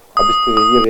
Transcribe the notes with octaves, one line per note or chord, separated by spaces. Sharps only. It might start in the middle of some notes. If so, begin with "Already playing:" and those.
D#6
D#6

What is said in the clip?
abyste věděli.